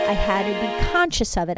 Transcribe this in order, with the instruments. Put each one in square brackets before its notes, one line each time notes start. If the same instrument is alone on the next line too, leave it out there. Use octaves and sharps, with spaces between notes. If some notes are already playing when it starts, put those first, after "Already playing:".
Already playing: [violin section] A#3 F4 G#4 D#5
A#3 F4 G#4